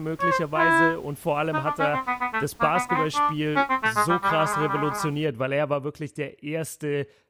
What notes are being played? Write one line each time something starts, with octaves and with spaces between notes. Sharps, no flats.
C#5
C5
F4
E4
D#4
D4
C#4
C4
B3
B3
A3
A#3
B3
B3
C4
D4
C#4
C4
A3
G#3
G3
G3
G#3
G3
G#3
G3
G#3
G3
G#3
G3
G#3
G3